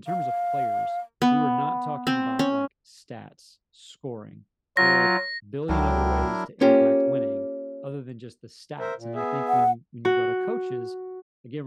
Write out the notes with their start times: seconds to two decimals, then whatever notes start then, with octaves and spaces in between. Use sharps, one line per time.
0.07 F5
1.22 B3
2.07 C4
2.39 C#4
4.77 F#3 F4 A#6
5.69 C#2 F#3 D4 E4 F#4 A4 A#4 G5
6.61 A#3 C#4 F4 G4
8.78 A#4 C5 E5
8.98 A#2
9.15 B3 G#4 E5
9.48 F#5
10.05 F#4